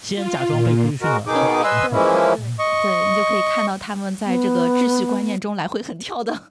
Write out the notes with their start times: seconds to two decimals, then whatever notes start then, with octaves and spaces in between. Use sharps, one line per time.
0.15 F4
0.50 A#2
1.02 G#3 F#4 A#4
1.27 B2 D#3 D#4 G#4 D6
1.64 B4 D#5 G#5 C6 E6
1.93 E3 F3 G#3 A#3 C#4 E4
2.59 D#5 C#6
4.26 B3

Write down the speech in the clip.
先假装被规训了。对对对对，你就可以看到他们在这个秩序观念中来回横跳的。